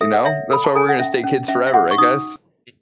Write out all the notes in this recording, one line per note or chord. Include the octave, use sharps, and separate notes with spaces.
A4 E5
F#5
C#5 E5
A4 B5
A5
A4 G#5
F#5
C#4 E5
C#4
C#4 E5
E5
F#4 F#5
C#6
D#4 D#6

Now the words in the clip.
You know that's why we're gonna stay kids forever, right, guys?